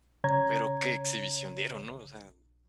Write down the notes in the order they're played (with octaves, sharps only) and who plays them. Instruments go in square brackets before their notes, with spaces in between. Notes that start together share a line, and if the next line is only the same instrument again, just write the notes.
[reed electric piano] C#3 C#5 A#5 G#6